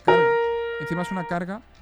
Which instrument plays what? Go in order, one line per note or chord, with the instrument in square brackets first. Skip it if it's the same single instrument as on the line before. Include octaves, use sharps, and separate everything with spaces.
[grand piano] A#4